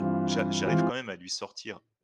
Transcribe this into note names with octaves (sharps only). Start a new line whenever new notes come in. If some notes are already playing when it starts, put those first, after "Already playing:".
Already playing: G2 E3 G3 C4 F4
E3 G#3 C4 F4